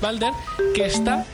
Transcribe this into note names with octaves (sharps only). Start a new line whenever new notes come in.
A#5
D#6
G4
D5
A3
F#5